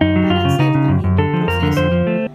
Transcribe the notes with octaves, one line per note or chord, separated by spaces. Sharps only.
F#2 D#4
F#3
F#2 F4
C#3
C#3 D#4
C#3
F#2
F#2
D3 A4
F3
F2 A#4
D3
F2 C5
F3
A3